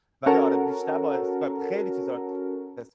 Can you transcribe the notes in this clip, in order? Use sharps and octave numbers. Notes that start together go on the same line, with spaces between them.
C#4 F#4 A4 A#4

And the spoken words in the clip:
ولی آره بیشتر با اسکایپ. خیلی چیزا رو تست